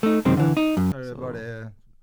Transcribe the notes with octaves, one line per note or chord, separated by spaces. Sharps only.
A3 D#4
F#2 C3 D#3 G#3 C4
D3 E3
D#4
F#2